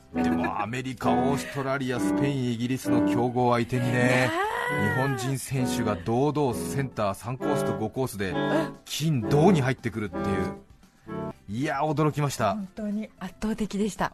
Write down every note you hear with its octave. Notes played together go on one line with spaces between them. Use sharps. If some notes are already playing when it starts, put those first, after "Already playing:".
E2 C#3 F#3 B3
E2 C#3 F#3 B3
F#2 E3 G3 D4
F#2 E3 G3 D4
D3 F#3 C#4
D3 F#3 C#4
E2 C#3 F#3 B3
E2 C#3 F#3 B3
D3 G3 C#4 E4
D3 G3 C#4 E4
E2 D3 G3 C#4 E4
E2 D3 G3 C#4 E4
F#2 D3 A3 E4